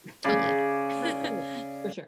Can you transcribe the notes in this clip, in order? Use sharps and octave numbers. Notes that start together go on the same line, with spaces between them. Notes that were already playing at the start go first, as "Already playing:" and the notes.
C#3 D5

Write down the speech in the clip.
Totally. For sure.